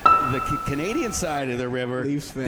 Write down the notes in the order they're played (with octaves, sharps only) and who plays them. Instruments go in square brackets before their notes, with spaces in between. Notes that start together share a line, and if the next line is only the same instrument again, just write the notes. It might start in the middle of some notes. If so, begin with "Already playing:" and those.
[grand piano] E6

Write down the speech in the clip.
the C- Canadian side of the river, Leafs fans.